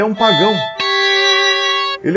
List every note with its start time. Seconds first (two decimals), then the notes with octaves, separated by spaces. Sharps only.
0.17 E5 A5
0.80 G4 C#5 B6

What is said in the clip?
é um pagão. Ele